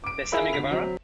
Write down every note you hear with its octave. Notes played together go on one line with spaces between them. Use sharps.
D6 D7
E4 F4 G#4 A#4 E5 B5
D3 B6 F7
F#3 C4